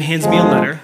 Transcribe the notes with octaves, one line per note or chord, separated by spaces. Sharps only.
G1 F3 G#3